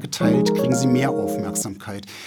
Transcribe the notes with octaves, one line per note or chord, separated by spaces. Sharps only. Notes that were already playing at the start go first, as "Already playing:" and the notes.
F3 G#3 D#4 C#5
G#4
A#4
C#5
F5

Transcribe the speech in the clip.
geteilt, kriegen sie mehr Aufmerksamkeit.